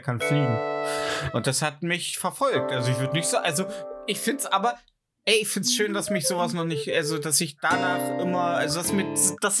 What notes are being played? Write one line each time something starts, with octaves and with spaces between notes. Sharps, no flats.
D3 B4 E5 C#7
A3 C4 D4 G4
B3
E4
D#5
C5
A#3
B4
A4
C5
A4
C3 D4 A#4 F5
G#2 D3 E4